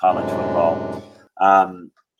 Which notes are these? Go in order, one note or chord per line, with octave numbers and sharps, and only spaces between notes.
F#2 A2 C3 G#3 D4